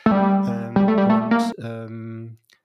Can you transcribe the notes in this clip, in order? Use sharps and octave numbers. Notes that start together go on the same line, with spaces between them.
A3
G3
G3
A3
G3
A3
A#3